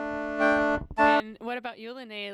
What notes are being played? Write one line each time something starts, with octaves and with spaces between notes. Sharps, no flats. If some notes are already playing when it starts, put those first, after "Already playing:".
Already playing: A3 D4
G5
A3 D4 A5